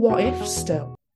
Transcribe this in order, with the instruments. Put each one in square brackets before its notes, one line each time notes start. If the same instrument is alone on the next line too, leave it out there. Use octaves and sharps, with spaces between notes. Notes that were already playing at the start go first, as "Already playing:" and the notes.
[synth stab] B2 [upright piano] F#4
[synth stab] E2
G#3
E2
B2